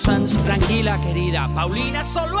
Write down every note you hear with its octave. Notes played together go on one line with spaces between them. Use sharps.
B2 E3 G#3 C4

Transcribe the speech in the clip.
Sanz. Tranquila, querida, Paulina solo